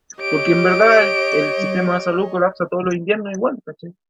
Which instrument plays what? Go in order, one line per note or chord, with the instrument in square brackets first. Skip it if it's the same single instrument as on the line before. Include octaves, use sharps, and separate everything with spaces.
[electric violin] G4 D7 [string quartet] C#5 D#5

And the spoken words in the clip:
Porque en verdad el, el sistema de salud colapsa todos los inviernos igual, ¿cachai?